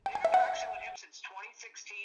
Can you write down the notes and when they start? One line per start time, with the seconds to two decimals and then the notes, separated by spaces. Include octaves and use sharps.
0.06 G5
0.15 G#5
0.25 E5
0.34 F#5